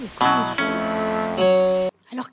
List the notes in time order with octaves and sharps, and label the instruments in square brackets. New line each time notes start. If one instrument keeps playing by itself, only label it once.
[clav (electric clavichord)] B2 F#3 [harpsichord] E4
[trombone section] F2 A3 [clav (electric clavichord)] C#4
[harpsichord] F#3 C#5